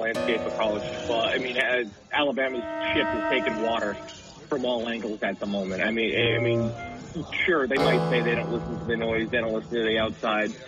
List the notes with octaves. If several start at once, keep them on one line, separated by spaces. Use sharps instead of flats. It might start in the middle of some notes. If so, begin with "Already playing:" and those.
D#2 F3 B3 D4 C#5 D#5
D#4 E5
A#2
F5
D2 E3